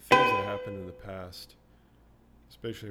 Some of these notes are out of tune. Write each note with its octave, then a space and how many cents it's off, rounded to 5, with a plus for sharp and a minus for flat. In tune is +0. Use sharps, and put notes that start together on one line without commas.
B4 +35 G5 +0